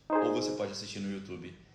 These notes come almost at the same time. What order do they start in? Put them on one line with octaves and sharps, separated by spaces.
D#4 C5 G#4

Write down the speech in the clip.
Ou você pode assistir no YouTube